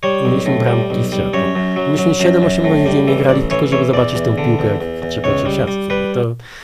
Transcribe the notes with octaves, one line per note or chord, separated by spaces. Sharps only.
G3 C#5
B1
A2
G3
B1
G3
F#2 C#5
F#2
F#3
F#3
F#2
F#2
A2
G3
E3
A1 D5
E3 C#5
E3 C#5
E2 D5
E2
D3
E2
E2
E2
C#2 C#5
G3
G3
G3 B4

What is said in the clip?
i mieliśmy bramki z siatką. I myśmy 7-8 godzin dziennie grali tylko, żeby zobaczyć tą piłkę, jak trzepocze w siatce. Nie? To,